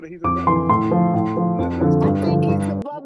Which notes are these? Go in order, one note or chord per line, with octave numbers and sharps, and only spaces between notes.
F2 D6
E3 C6
A2 C6
F3
A2
F3
F2
D3 F3
G2
D3 F3
G2